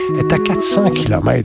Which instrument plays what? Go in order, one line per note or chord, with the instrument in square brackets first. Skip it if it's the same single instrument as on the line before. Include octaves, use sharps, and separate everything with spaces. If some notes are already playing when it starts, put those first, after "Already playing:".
Already playing: [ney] F#4
[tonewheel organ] D#3
G#3
E4
B3
D#3